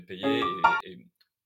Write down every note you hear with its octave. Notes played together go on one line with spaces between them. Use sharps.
C#4 G#4
D6
A5 A#5 C#6 F6 D7